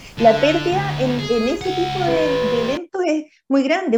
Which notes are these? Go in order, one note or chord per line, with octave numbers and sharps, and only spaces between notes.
D3
D2
G#4
C#2 F#5
C#4 G4 B4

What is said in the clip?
la pérdida en, ese tipo de, eventos es muy grande.